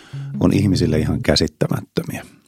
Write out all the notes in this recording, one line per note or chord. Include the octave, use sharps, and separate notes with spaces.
C#3
G#3
C#3
A#2
A#2